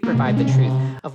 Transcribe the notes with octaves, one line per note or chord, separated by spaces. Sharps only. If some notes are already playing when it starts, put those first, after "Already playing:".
A#3
B2
G#3
C#4
C3